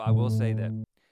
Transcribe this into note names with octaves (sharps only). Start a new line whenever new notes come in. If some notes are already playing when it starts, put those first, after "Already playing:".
A2